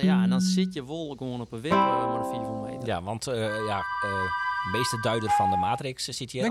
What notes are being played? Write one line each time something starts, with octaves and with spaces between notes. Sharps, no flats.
F#3
G3 C4 E4
B5 D6 G6
G#5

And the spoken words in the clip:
Ja, en dan zit je wel gewoon op een wip uh, maar de 400 meter. Ja, want uh, ja, meeste duider van de Matrix zit hier.